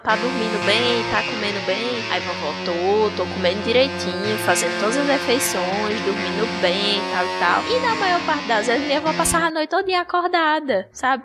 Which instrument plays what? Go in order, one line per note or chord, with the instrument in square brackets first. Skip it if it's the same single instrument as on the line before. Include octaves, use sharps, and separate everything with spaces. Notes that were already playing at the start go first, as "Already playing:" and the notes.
[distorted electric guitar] F#2 [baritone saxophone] F3
[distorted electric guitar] A2
A#2
[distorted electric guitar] C#3 [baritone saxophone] F3
[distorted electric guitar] F2
[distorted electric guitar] F#2 [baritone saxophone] F#3
[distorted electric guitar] A2
A#2
C3
A2
F#2
[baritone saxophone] F3
F3
[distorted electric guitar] A#2
A2
A2
A2
F#2
F2
F#2
A2
F#2
F#2
[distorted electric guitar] F#2 [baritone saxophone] F3
[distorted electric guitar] F#2
F2
F#2
[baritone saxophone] F#3
D#3
[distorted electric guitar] F2
F#2
[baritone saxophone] F3
F3
F3
F3
[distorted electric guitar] F2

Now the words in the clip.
Tá dormindo bem? Tá comendo bem? Aí vovó, tô, tô comendo direitinho, fazendo todas as refeições, dormindo bem tal e tal. E na maior parte das vezes minha avó passava a noite toda acordada, sabe?